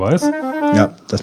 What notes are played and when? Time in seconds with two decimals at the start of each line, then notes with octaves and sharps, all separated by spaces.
0.22 D4
0.32 D#4
0.41 C4
0.51 D#4
0.61 D4